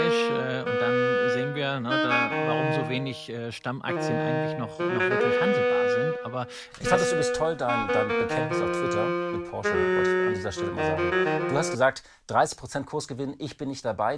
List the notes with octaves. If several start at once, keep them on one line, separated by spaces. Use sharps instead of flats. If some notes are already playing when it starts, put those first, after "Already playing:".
Already playing: A#3
B3
D#4
C#4
D#3
F3
D#3
F3
F#3
F#3
G#3
B3
B3
C#4
B3
A#3
D#3
F3
G#3
F#3
F3
D#3
F3
F#3
D#3
F3